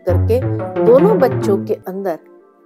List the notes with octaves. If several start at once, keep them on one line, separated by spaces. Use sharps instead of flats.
F#2
A2
F#3
F3
D#3
F3
F#3
C3
A#2
A2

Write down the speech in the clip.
करके दोनों बच्चों के अंदर